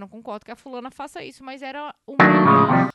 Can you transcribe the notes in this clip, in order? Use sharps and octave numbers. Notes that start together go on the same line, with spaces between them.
D#3 F#3 A3 A#3 D4
A2 C#3 F3 G#3 F4
D#2 C3 D#3 F3 G3